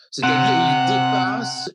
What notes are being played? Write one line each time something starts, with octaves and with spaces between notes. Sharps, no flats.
C3 F#5